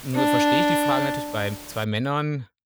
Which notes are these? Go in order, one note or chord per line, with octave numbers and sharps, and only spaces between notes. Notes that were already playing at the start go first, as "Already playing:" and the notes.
D4